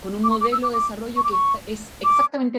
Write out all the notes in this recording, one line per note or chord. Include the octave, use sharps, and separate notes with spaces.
D6
C#6
D6
E6
D6
D6
C#6
D6
C#6
D6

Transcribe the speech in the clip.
con un modelo de desarrollo que es exactamente